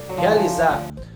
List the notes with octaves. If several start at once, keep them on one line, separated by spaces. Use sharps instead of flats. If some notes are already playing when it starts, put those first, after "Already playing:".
F#3
F3
E3
F3